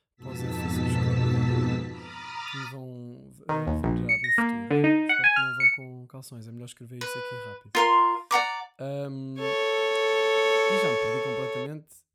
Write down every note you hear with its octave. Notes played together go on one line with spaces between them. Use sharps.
F2 G#2 B2 A5 E6 B6
A#5 B5 D6 D#6 F6 A6
D#3
D#2
A#1
C#7
A#6
A#3
D3
D#4
F#5
G#5
F6
C#7
B4
F4 A#4 C6
D5 F#5 A#5 D6
A4 C#5